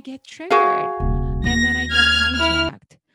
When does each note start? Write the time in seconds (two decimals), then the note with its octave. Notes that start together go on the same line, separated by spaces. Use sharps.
0.50 F#4 G#4 F5
1.00 D#1 C2
1.44 D#2 A#3 A#6
1.91 F6 G#6
2.35 E4 F6